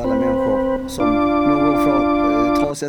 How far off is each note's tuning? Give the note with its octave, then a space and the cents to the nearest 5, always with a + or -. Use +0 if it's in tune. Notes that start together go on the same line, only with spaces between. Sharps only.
C4 +10 B4 -10
D4 +0 F4 -15 D6 +0